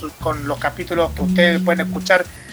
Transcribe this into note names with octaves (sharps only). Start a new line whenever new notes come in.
B1
D2
F#3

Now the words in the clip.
con los capítulos que ustedes pueden escuchar